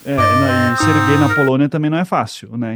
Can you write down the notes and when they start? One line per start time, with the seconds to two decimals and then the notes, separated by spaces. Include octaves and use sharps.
0.18 G2 D#5 D6 A6
0.49 C4
0.78 G#2 D#4 D#6
1.30 A#4